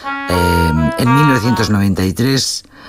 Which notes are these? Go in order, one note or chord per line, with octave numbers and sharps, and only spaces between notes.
C#4
A#4
E4
A#3
F#3